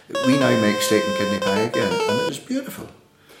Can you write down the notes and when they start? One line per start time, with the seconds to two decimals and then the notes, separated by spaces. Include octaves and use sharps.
0.15 C#5
0.24 C5
0.32 C#5
0.41 C5
1.42 C5
1.47 B4
1.56 A4
1.74 C5
1.82 B4
1.91 A#4
2.00 A4
2.08 B4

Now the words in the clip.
we now make steak and kidney pie again, and it is beautiful.